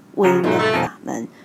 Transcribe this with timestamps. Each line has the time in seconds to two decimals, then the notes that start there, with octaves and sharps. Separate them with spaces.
0.23 C#3 F3 F#3 G4 A#5
0.44 B1 G#2 B2 A3 D#4 F4
0.57 A3
0.74 F2 B2 B3 C4 D#4 F5 G#5 A5